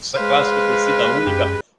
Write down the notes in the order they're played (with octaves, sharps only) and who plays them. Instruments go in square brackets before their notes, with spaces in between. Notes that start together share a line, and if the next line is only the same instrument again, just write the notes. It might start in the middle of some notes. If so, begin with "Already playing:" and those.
[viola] G#3 B4 [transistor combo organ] C5 F5
[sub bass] F#2 [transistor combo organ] G4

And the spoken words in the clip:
clássico torcida única.